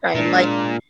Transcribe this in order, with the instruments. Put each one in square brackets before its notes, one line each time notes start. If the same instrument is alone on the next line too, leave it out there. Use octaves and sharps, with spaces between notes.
[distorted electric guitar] A#2 [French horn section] G#3 D4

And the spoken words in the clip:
And like